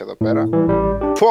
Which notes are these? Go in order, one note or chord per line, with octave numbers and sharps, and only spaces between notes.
A2
E3 G3
A1 G3
D4 G4